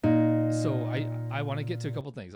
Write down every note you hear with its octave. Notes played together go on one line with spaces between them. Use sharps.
A#2 D#4